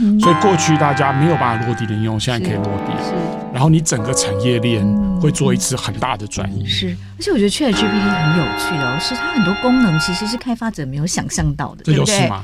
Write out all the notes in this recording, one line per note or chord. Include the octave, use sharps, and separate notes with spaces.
G2 F3 D#4 G5 C6
D3 E3 G3 A3 B3 D#4
E3 C#4
G2
A1 G#2 F5 G#5 A#5 F6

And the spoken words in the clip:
所以过去大家没有办法落地的应用，现在可以落地了。是，然后你整个产业链会做一次很大的转移。是，而且我觉得 ChatGPT 很有趣的哦，是它很多功能其实是开发者没有想象到的，对不对？